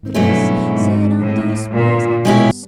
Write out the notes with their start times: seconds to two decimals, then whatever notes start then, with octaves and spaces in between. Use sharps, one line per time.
0.14 G2 B2 F#3 A3 C#4 E4
0.66 G#2
1.20 A2
1.72 A#2
2.25 B2 G#3 C#4 E4 G4